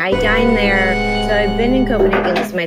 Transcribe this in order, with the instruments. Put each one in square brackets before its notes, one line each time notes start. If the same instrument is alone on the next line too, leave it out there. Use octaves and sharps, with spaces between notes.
[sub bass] D1 [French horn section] C3 G3 G#3 [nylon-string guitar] B4 [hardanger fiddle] F#5